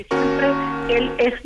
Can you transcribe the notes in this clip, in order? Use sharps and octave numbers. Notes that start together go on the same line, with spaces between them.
D#2 C#4 F#4 A#4 C#6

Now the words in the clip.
ver. siempre él es